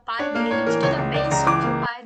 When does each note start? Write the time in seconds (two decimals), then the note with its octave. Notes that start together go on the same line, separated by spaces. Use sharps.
0.19 D4 C#5
0.35 A#3 A#4
0.51 A2 C#5
0.66 E3 A#4
0.83 C#2 C#5
0.99 C#2
1.14 C#2 D5
1.31 C#2 A#5
1.46 E3 D6
1.63 A#3